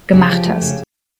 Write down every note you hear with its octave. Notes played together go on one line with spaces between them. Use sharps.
C#3 G4
F3
A3
C#3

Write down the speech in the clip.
gemacht hast?